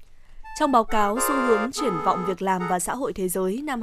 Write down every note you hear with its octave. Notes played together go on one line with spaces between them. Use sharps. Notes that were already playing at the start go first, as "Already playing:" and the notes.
A5
A4 F#5
F4 G#4 A#4 C5 D5 F5
B3 G#4 A4
G#4 A4 F#5 A#5